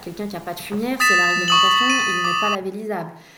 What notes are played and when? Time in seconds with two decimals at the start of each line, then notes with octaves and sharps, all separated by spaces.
1.00 D#6 A6 B6 E7
1.48 C#6 D#6 F#7
1.90 D#7
2.25 D6